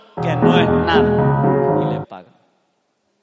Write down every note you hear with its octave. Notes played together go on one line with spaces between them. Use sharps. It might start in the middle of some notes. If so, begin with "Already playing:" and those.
E1
E2 B2 G#3
E2
B2 G#3
C#2
C#3 F#3
G#1